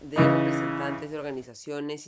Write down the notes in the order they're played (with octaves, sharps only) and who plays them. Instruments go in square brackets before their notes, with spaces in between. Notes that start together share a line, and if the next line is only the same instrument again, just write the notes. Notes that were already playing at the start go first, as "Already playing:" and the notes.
[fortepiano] C#3 E3 D#4